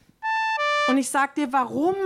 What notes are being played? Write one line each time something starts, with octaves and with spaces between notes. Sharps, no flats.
A5
D5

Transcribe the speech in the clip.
Und ich sage dir, warum?